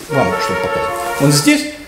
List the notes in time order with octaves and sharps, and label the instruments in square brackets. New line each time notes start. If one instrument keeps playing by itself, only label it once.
[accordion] A#4 [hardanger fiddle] C#5
[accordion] A4
A#4
A4
F4
A#4
A4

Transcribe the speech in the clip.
Вам, чтобы показывать. Он здесь,